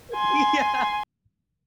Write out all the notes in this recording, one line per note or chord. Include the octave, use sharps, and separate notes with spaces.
G#5 C6